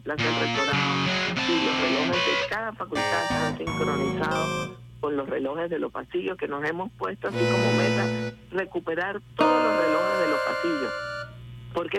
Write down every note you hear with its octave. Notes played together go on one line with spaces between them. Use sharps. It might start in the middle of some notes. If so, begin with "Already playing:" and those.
A#2
A4
C#3 F#3
F#3 G#4
C3 A5
B4 C#5
G#2 D5 G5 A#5
G#1 B3
G#1 F#3 A#3 C#6
C5 D6
A#2 A3 B4
D#4 C5 D5 F6 F#6